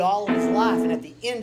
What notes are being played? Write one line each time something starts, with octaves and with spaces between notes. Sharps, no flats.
B3 C4 E4 G#4 A4 E5